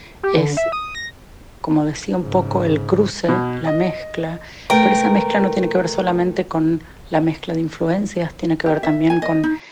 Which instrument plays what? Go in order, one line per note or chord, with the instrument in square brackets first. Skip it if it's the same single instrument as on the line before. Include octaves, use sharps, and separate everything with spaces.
[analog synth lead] G4
D3
E5
D#6
A#6
[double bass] G#2 C#3
[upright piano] B2
D#5
[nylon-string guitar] C3 A3 B4 [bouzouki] A#4 G5
[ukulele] G4
E5
G#5
D#5
D#4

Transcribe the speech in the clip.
es como decía un poco, el cruce, la mezcla, pero esa mezcla no tiene que ver solamente con la mezcla de influencias, tiene que ver también con